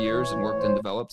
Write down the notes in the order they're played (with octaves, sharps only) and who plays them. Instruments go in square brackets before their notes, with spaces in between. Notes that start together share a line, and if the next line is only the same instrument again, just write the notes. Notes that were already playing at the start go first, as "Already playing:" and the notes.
Already playing: [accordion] C#5
E3
E3
A2
C5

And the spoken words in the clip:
years and worked and developed